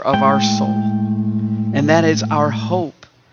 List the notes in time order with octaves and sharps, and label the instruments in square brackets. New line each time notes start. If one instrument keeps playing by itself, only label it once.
[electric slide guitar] A2 G#3 G5